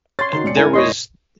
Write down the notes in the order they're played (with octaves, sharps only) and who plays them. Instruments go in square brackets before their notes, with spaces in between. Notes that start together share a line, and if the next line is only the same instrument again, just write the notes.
[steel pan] C#5 C6 [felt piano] A6
[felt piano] D#3 D#4 F#4 [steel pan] C6
[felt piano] E1 D5 C#7
[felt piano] G#1 [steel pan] E4 A#4 G#5
[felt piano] F1 [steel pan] C#5 D#5 C6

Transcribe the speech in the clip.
uh, there was